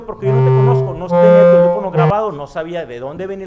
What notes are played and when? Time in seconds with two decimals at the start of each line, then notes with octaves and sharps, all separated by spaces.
0.22 C3
1.08 F3
1.95 D#3